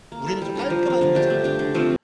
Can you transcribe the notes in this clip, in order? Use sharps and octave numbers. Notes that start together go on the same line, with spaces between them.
A#3
E4 A4
G3
D4 G4 A#4
F3
A#3 D4
D3
A3 D4 G4
A3
D4 G4
D3
F3 A3 C4